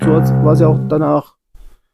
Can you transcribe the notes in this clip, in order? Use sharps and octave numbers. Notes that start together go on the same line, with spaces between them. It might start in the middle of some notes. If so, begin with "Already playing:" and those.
C2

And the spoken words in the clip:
So war sie auch danach